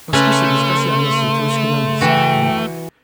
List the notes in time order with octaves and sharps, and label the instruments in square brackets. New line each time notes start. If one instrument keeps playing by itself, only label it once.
[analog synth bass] C#3 [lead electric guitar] A3 [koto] C#4 B4 [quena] C6
[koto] E3 F#4 [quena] G5